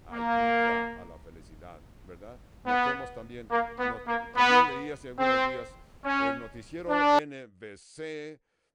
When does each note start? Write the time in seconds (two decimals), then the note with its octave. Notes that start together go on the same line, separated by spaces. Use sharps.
0.12 A#3
2.65 B3
3.50 A#3
3.78 B3
4.07 A#3
4.35 B3
5.19 C4
6.04 C#4
6.88 D4